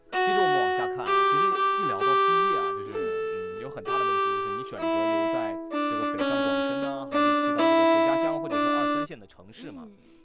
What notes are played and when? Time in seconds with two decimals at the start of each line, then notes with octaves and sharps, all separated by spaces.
0.13 F#4
1.06 G4
1.52 G4
1.99 G4
2.93 A4
3.86 G4
4.79 E4
5.72 D4
6.19 C#4
7.12 D4
7.58 E4
8.51 D4